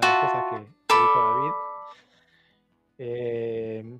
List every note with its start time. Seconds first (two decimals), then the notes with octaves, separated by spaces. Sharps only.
0.02 F4 F#4 E5 A5
0.90 A4 D5 B5